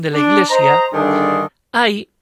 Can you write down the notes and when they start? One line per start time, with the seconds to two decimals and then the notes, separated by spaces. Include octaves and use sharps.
0.14 D4
0.49 C5 D#5 A#5
0.93 G2 D3 D#3 D4 G#4 A4